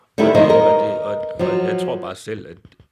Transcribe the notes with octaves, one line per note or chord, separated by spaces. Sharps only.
D3 D#3 G3 A3 E4 A#4
F2 D#3 F3 A#3 C5 D#5
A#4 D#5
F3 F#3